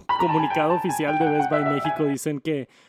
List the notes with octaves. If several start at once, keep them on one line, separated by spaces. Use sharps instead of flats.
B5
A#5
A5
G#5
G5
A5
G#5
G5
F#5
G5
F#5
E5
E5
G#5